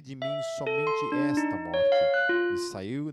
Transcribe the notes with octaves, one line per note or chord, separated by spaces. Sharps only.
E5
A4
C6
D4
D#4
C#5
F5
F#6
F4